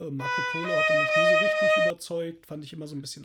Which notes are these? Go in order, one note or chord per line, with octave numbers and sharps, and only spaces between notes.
B4
D#5
D#5
D#5